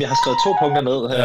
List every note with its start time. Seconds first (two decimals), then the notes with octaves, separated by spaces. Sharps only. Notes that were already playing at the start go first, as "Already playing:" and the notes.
0.11 A#5
0.21 B5
0.34 A#5
0.46 G#5
0.57 F#5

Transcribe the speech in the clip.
Jeg har skrevet to punkter ned her.